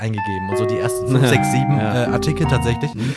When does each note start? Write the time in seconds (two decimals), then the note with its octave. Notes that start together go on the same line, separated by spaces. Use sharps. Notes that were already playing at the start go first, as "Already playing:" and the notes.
0.18 A5 A6
0.52 F#4 D#5
1.35 C#3 G3 D#4 F5 G5
2.07 F1 G#3 C4 G4
2.44 D#2 C3 A#3 F#5 A#5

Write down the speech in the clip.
eingegeben und so die ersten fünf, Ja. sechs, sieben Ja. äh, Artikel tatsächlich